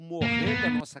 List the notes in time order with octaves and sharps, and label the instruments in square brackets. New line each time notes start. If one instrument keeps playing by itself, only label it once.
[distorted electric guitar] A#3
B3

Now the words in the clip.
morrer da nossa